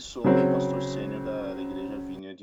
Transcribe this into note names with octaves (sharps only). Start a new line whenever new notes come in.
C#3 F#3 C4